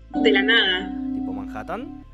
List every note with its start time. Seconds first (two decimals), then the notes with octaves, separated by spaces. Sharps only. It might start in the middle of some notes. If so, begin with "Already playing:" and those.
0.14 C4 D4 F#5